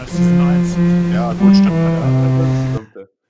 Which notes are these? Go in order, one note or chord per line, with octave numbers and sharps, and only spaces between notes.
F3
F3
G3
E3
C3